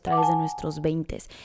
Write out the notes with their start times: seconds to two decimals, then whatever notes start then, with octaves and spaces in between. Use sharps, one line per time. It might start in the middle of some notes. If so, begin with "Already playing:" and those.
0.07 F#5
0.12 D6
0.17 A5
0.23 G#5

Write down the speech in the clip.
través de nuestros 20s.